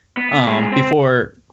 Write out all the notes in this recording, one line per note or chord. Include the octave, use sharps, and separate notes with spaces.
B3
A#2 G#3
C4 C5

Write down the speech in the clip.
um, before